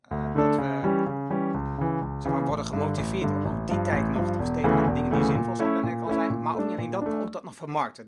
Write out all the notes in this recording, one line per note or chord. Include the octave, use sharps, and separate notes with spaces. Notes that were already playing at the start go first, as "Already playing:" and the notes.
D2
D3 A3 D4 A4
C#3
E3 G3 C#4 G4
C#3
E3 G3 C#4 G4
C#2
C#3 E3
C#2
C#3 E3
A1
G2 D3
A1
G2 D3
A1
G2 F3
A1
G2 F3
E1
D2 C#3 E3 A3
E1
D2 C#3 E3 A3
A#2
A3 C#4 E4
A#2
A3 C#4 E4
A#2
A3 D4
A#2
A3 D4